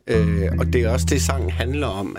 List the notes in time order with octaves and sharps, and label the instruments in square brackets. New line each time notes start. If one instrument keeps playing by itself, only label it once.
[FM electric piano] E2
C3 E3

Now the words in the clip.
Øh, og det er også det, sangen handler om.